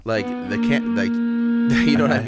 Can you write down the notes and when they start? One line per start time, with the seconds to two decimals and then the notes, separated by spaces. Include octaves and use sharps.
0.15 B3
0.51 A#3
0.86 A#3